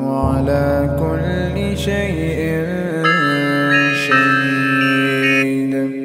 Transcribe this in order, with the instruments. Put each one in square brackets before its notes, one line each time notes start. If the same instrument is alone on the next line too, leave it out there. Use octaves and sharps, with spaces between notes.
[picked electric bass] D#2 A2 C#3
[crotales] D#6 E6 G#6 A6 C7 F7
G#6 A#6 D#7 F7
D#6 E6 G6 A6 A#6 E7
D7 F7 F#7
A#6 C#7 D#7 F7